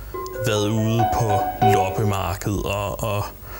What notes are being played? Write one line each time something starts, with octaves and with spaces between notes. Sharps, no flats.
F#4
C5
A5
E5
D4 F#5
D5
F#5
D4
G4 F#5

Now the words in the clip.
været ude på loppemarked og, og